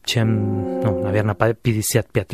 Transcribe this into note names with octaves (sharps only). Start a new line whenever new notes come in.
F3 F#3 C4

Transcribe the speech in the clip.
чем, ну, наверное, 55